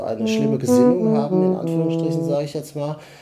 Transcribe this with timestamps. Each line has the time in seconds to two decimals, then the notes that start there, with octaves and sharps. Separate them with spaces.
0.20 A3
0.68 B3
1.00 A3
1.30 F#3
1.62 E3